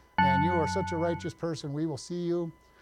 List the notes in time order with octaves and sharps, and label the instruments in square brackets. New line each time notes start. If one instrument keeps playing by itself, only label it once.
[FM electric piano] F#2 F#6 C#7 [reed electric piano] A5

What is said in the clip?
and you are such a righteous person, we will see you.